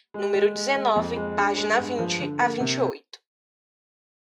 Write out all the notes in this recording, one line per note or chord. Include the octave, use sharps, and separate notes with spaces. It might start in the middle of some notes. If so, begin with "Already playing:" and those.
G#3
G#3
G#3
G#3
F2
G#3
D4
G#3
G2
F3
D3
A#3
C3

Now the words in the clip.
número 19, página 20 a 28.